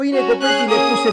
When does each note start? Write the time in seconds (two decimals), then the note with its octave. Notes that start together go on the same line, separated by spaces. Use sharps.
0.13 C#4 F#4
0.41 C#4 G#4 F#6
0.69 A#3 C#4 G#4 D#6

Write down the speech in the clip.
vine Copetti le puse